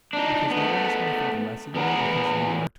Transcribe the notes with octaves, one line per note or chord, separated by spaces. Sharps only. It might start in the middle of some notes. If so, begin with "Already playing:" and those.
D4 D#4
A3 B3
E2 B3 A#4 F#5